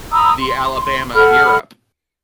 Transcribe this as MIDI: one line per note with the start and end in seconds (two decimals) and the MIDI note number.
0.12 0.34 82
0.12 0.34 83
0.12 0.34 87
0.12 0.34 88
0.39 1.04 84
1.14 1.58 69
1.14 1.58 78
1.14 1.58 83
1.14 1.58 89